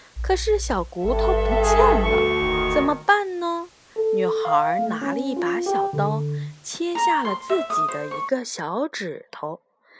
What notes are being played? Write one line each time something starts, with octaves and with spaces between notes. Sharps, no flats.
A#1
G#1 G2 A4 E5
G#4
D2 C#6
F1 D#3
A4
F5
A3
C#4
F4
G4
D3
A#5
C6
E5
D#6
C5
C#6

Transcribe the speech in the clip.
可是小骨头不见了，怎么办呢？女孩拿了一把小刀，切下了自己的一个小指头，